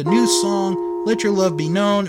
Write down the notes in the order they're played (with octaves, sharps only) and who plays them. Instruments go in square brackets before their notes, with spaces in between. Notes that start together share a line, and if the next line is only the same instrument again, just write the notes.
[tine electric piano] F4 G#4 A#5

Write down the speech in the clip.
a new song, Let Your Love Be Known,